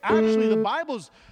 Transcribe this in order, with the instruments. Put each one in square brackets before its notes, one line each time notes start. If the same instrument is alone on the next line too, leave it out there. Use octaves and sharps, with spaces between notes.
[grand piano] A3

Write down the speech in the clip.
Actually, the Bible's